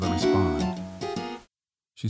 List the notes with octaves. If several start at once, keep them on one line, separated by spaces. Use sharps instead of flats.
A#3 B3 D#4 F5
A#3 D4 E4 F#4
F#3 F4 A5
F#2
F4 G4 G#4
A#3 B3 F4 G#4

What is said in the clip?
to respond. She